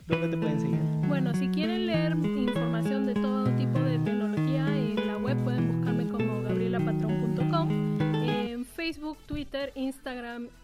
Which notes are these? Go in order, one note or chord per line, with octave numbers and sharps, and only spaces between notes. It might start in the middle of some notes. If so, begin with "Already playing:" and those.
E3 B4
A3
D#3
F#3
F#3
A3
E3
G#3
B4
E3 C#5
G#3
G#3
B2
D#3
G#3
D#3
G#3
G#3 B4
B2
E3
G#3
B2 A4
F#3
D#3
F#3
D#3
G#3
D#3 B4
A4
G#3 G#4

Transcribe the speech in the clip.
dónde te pueden seguir. Bueno, si quieren leer información de todo tipo de tecnología en la web, pueden buscarme como gabrielapatron.com. En Facebook, Twitter, Instagram,